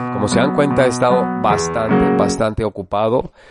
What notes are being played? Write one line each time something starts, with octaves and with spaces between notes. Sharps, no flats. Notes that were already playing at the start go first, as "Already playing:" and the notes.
Already playing: B2
F#3 B3
B2
F#3 B3
E2
C#3 F#3 A#3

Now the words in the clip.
Como se dan cuenta, he estado bastante, bastante ocupado